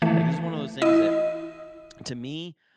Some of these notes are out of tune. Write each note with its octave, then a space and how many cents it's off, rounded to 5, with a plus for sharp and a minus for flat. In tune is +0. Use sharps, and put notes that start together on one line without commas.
E3 +0 A3 +0
E4 +0 D#5 +0